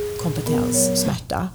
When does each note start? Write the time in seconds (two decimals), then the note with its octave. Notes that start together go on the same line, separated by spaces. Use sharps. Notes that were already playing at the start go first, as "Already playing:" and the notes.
Already playing: G#4
0.19 A#2
0.46 B3 A#4
0.74 F#3 C#5